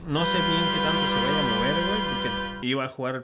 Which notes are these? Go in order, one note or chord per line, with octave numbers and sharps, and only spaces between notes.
G3 F4 B4 G6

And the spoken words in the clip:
No sé bien qué tanto se vaya a mover, güey, porque iba a jugar el